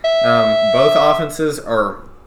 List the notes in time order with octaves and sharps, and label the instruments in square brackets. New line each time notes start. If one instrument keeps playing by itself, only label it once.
[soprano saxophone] E5